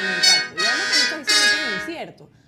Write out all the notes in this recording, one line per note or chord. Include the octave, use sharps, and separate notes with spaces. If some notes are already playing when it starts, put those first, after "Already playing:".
Already playing: G#3 B3 D#4 F#4
F#5
G#3 B3 D#4 D#5
B4
G#3 D#4 F#4 G#4